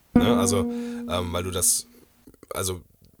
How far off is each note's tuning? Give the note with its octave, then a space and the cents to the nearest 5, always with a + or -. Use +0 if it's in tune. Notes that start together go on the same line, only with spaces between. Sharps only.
A#3 +40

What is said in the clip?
Ne? Also, ähm, weil du das, also